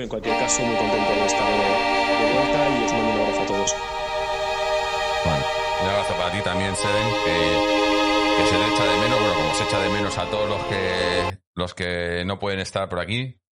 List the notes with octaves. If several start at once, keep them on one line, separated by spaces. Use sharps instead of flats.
A#3 D4 G4
G4 A#4 D#5 G#5
D#4 G#4 C5
A3 C#4 F4 G#4 C5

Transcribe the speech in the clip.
En cualquier caso, muy contento de estar de, vuelta y os mando un abrazo a todos. Bueno, un abrazo para ti también, Seven, que que se te echa de menos, bueno, como se echa de menos a todos los que los que no pueden estar por aquí.